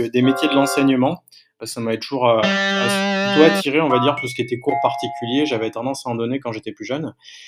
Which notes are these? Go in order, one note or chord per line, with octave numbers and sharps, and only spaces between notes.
G4 C5 C#5 F5
G3
F5 B5 D6 E6
C#7
F5 G#5 C7